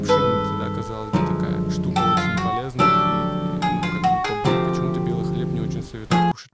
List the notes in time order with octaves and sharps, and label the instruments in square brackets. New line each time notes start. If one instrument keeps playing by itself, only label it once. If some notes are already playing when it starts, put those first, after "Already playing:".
Already playing: [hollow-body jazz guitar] G2 D#3 G#3 C4
[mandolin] A4 B4
[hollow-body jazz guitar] F#2 D3 F3 G#3
[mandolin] G4 A4
F4
F#4
[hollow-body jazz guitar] F2 D3 F#3 A3 D4 [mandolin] G4 A4
[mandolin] G#4
F4
F#4
G#4
[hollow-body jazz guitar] D2 C3 F3 A3 C4 [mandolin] G4
[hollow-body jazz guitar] F3 A3 [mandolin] G#4